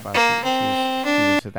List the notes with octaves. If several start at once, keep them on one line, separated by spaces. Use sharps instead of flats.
A#3
C4
D4